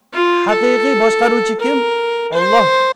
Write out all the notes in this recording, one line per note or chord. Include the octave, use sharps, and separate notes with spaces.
F4
A4
A#4
C5